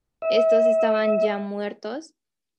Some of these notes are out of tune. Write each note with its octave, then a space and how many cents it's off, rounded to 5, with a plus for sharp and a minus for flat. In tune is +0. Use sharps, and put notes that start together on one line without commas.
E5 -30